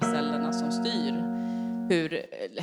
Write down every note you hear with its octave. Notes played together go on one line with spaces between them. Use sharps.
F#3 A#3 E5